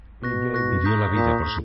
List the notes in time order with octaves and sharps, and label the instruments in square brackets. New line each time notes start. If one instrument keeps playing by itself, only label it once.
[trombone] B2 [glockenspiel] C#6 F#6 A#6
[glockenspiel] C#6 F#6 A#6
A#5 D#6 G6 B6
[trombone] A#2 [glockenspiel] A#5 D#6 G6 B6